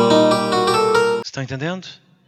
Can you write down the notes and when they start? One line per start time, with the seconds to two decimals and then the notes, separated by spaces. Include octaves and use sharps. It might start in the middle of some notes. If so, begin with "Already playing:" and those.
Already playing: A#2 G3
0.10 D#4
0.31 G4
0.52 F#4
0.67 G4
0.74 A4
0.95 A#4